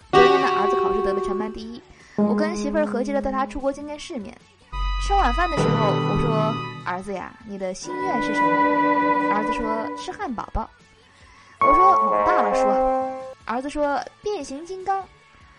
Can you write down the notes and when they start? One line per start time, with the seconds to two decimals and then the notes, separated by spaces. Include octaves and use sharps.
0.13 F#4 G4
2.18 G#3
4.72 F#1 B5 D#6
5.57 B2 D3 D#3 G3 A4 B4
7.87 D4 B4
11.61 A2 C#6
12.10 G#2
12.51 C4